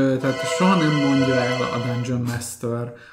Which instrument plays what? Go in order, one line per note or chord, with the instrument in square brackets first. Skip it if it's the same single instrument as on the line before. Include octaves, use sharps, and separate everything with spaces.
[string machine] B4 E5 C6 F#6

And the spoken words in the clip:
tehát soha nem mondja el a Dungeon Master,